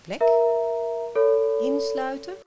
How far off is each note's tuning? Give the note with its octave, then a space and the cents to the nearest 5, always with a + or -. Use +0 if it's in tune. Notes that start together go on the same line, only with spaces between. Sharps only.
A#4 +15 E5 +0 A#5 +0
A4 +20 C#5 +35 B5 +20